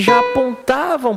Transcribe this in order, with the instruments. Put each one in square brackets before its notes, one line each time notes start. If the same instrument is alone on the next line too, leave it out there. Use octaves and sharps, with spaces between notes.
[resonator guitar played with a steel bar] B4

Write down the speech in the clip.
já apontavam